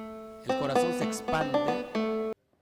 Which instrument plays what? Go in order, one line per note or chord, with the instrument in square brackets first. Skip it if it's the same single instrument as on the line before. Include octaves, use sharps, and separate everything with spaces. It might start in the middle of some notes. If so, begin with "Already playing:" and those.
Already playing: [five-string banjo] A3
C4
B3
A3
B3
C4
D4
B3
A3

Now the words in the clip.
El corazón se expande,